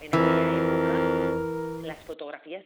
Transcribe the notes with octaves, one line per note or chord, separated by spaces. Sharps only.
F2 E3 A#4